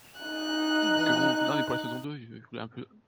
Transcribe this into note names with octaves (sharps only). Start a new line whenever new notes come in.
D#4 F#6